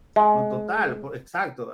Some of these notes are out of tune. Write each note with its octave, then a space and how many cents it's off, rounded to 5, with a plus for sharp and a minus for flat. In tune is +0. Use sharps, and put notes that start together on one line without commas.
G#3 +25